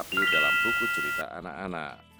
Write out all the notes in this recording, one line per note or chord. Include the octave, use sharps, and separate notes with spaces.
F7
F6
B6
G7
E7